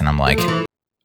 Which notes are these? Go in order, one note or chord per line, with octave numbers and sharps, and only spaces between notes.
A3
F3
E3